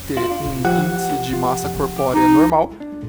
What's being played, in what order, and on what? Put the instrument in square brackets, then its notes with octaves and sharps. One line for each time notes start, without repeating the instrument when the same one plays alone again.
[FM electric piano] F4
F3 G4 F#5
[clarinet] D#4